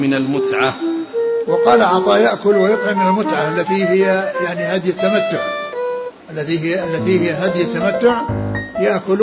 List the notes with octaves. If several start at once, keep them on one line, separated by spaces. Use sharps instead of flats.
G4
E4
A#4
A#4
F#4
E5
B4
A#5
D#4
A4
A5
E5
A#4
D5
C5
D#5
E5
D5
B4
B4
A2
D#4
C#5
C5
A#3
E5
C5
A#5
G#1
A#6
E5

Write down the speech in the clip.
من المتعة. وقال عطاء يأكل ويطعم من المتعة التي هي يعني هدي التمتع. التي هي التي هي هدي التمتع يأكل